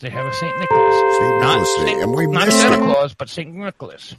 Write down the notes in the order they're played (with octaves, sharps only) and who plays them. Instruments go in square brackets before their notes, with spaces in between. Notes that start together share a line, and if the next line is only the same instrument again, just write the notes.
[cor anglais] C5
[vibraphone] G4 F5 [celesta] A4 A#5
[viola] A3 C4 [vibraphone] C#5 [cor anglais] E5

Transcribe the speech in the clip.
They have a Saint Nicholas. Saint Not Nicholas Day, Saint- and we not missed Santa it. Claus, but Saint Nicholas.